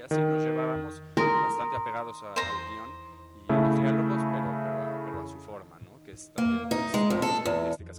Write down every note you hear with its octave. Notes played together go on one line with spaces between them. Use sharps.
D#3
A#4 C6 D#6
C5 A#5
C#3 A3 E4
A#3
D#4
G#3
F2
A4
E2